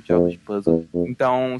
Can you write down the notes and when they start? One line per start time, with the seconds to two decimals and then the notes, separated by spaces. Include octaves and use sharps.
0.09 F2
0.66 E2
0.94 F2